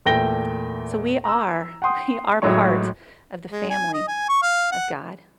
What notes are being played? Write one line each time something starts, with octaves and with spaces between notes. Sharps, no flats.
E2 A#2 A3 G5 A#6 G7
A#5 E6
F#5 G5 C6 D#6
G#1 A2 F#3 G#3 C#5 C#6
G#3
G#5
D#5
G#5
C#6
F5
F#5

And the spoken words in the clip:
So we are, we are part of the family of God